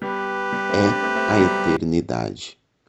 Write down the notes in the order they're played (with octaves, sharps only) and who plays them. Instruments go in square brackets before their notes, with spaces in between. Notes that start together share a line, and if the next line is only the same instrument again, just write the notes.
[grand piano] G3 B3 [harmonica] G4 B4
[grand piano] G3 B3
A3 C4
B3 D4
A3 C4
A3 C4
F#3 A3
G3 B3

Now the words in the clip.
é a eternidade.